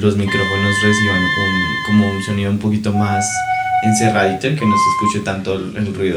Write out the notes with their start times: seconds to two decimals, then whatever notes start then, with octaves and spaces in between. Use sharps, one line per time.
0.27 C6 A6
2.94 F#5
4.61 C6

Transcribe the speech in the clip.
los micrófonos reciban un, como un sonido un poquito más encerradito y que no se escuche tanto el, el ruido.